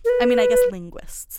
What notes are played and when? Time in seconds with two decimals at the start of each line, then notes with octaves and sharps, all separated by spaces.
0.05 A#4
0.09 B4